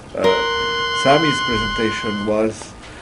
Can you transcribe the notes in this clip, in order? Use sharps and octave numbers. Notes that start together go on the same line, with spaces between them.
A#4 C6 F#6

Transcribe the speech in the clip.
uh, Sami's presentation was